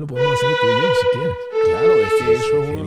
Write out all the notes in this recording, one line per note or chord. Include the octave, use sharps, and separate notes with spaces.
B4
A4